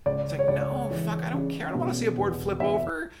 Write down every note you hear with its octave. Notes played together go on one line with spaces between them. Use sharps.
C#2 D5
C#5
C#2 D5
E3
C#3
B2
E2
E2 E5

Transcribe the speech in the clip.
It's like, no, fuck, I don't care. I don't want to see a board flip over.